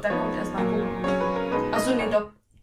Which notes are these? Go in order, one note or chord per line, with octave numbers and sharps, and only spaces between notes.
F3 B3 D#4 C#5
A#2 F#3 A#3
C#3 F#3 C#4 C#5
B4
A#4
B2 G#3 D#4 B4
D#5
A#2 C#5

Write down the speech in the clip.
Da kommt erstmal Pokémon für. Achso, nee, doch.